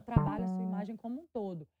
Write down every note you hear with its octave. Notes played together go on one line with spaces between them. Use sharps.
D3
D4
F#3